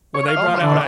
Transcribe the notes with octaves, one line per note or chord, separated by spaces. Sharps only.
C#5
F5
F3
D3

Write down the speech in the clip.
when they oh brought oh out God.